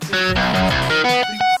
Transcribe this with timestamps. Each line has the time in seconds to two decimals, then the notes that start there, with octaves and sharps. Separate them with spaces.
0.13 F#3
0.36 B1
0.54 F#2
0.70 C2
0.90 D#3
1.04 B3
1.23 F#5
1.41 F#5